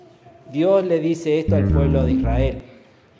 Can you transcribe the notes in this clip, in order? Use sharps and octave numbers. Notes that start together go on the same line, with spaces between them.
G2
D#2
C4
A#1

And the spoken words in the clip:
Dios le dice esto al pueblo de Israel.